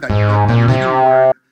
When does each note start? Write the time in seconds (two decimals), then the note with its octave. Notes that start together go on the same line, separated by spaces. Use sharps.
0.10 G#2
0.49 A#2
0.68 C3